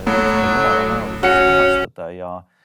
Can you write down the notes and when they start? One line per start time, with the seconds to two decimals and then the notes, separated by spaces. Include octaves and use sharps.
0.07 A2 F#3
1.23 C#4 F#4 C#7